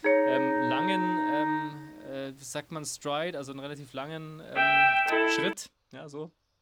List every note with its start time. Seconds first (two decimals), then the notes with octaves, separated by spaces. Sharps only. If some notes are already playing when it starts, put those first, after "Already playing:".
0.04 D#4 G#4 C#5
4.56 E5 G5
5.08 E4 A4